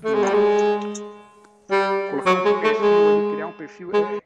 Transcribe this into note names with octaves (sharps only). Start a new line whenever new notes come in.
A3
G#3
G3
G#3
G3
F#3
G#3
A3
G#3
G#3